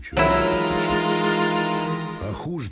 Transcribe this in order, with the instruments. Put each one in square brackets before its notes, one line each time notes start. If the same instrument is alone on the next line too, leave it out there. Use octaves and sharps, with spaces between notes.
[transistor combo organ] D#3 E3 A#4 [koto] F#3 E4 [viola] G#3 F4